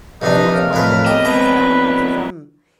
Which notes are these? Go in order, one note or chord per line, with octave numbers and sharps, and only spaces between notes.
A#1 C3 D4 D#4 B4 D#5
A#4 C#5 D#5 F5
F2 A2 B4
B3 C4 G4 D#5
F3 G#3 B4 A#5